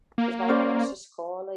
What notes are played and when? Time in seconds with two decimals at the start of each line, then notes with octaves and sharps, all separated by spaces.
0.18 A#3
0.49 C#4 C5 D5